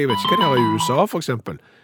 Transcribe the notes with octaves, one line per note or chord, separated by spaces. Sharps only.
G2 B5
A3 C6
G2 B5
E3 B5
B5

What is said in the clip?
Jeg vet ikke hva de har i USA, for eksempel.